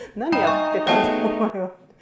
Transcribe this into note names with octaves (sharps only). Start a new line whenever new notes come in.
G2 D#4 G5 B5
E5 G#5 C#6
A3 B3 F#4 G#4 C#5 E5 G5 A5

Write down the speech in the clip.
何やってたんだお前は